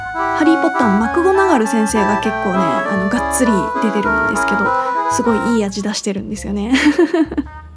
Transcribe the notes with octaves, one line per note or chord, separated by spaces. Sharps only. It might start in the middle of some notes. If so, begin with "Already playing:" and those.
Already playing: F#5
E4 G4
C#4
E4 G4
C#4 G#5
E4 G4 A5
C#4 A5
E4 G4 A5
A3 G5
C#4 E4 G#4 E5
C#5
A3 D5
C#4 E4 G#4
A3 B4
C#4 E4 G#4
A3 A#4
C#4 E4 G#4 A#4
C4 B4
B4
E4 G#4
B4
C4 A#4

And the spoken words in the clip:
ハリー・ポッターのマクゴナガル先生が結構ねあのがっつり出てるんですけどすごいいい味出してるんですよね